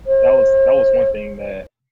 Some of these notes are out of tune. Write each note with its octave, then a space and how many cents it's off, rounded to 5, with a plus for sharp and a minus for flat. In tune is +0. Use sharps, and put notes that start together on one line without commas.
C5 +40